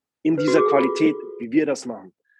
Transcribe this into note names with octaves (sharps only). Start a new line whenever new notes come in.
B4
F#4
G#4
A4
F4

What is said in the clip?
in dieser Qualität, wie wir das machen.